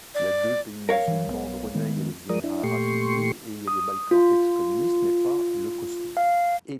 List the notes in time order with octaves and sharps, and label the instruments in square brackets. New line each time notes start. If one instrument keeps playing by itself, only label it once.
[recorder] D5
[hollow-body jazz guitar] A#4 C#5 F5
[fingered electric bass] E3
B1 E3 B3
D#3 G#3 B3
[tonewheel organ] F3 G#3 A#4 D5 D#6
D4 E4
A#2 A3 G4 C6 C#6
[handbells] D#6
F4
F5